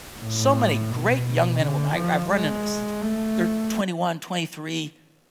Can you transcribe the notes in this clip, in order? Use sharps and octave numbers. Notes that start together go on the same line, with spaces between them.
A2
B2
D3
F3
G#3
A3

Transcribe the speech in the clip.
So many great young men and women, I, have run into this. They're 21, 23.